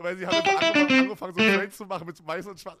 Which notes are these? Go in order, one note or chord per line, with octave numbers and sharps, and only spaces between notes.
E4
G4
E4
D4
C4
A3
G3